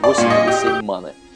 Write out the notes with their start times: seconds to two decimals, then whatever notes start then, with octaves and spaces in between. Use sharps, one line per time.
0.04 D5
0.18 A#2
0.30 D#5
0.48 G4
0.67 G4